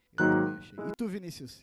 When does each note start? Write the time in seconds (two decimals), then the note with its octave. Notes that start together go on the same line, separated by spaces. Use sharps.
0.18 G#2 D#3 F#3 A#3 D#4 F#6
0.78 G#3 E4